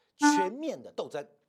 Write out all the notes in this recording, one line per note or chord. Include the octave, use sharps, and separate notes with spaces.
D4